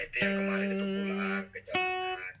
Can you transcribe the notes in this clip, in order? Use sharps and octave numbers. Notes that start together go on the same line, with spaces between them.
G3
F#4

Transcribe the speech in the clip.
itu yang kemarin itu pulang ke Jawa Tengah